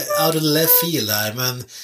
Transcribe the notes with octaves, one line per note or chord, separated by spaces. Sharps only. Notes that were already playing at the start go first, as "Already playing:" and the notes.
D5
B4